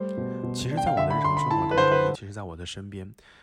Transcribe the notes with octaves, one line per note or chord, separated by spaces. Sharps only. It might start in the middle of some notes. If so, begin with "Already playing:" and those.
Already playing: G3 A3 C5
B2
B2
D4
G5
F5
D3 E5
B5
D3 C6
B5
E4 A5
B4
D3 C5
B4